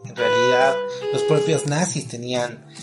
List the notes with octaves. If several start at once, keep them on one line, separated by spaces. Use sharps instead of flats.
B4
G#4